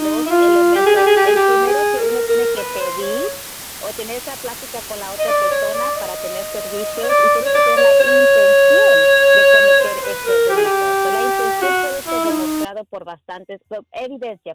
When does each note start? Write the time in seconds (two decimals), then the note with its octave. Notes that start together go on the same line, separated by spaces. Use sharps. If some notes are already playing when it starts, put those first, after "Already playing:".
Already playing: D#4
0.26 E4
0.31 F4
0.75 G4
0.86 G#4
0.96 G4
1.06 G#4
1.16 G4
1.27 G#4
1.36 G4
1.67 G#4
1.97 A#4
2.27 A#4
2.56 B4
2.80 C5
3.02 C#5
5.19 D#5
5.28 D5
5.51 C#5
5.73 D5
5.95 D#5
7.03 C#5
7.09 D5
7.46 C#5
7.55 D5
7.77 C#5
8.00 C#5
9.80 C5
10.03 B4
10.26 A#4
10.49 G4
10.56 G#4
10.64 G4
11.62 F#4
12.07 E4
12.25 E4
12.29 D#4